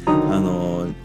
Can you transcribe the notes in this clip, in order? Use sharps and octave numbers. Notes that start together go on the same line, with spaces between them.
D3 D#3 F#3 D#4 A#5 D#6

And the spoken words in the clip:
あの